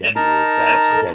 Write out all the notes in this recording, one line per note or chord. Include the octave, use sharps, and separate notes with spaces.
D#4 A#4 A5 A#5